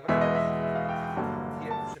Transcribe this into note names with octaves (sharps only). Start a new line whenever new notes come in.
E2 B2 G#3 B3 E5
D#5
E5
E5
F5
G5
G5
G1 G2 D3 F#3 A#3
A5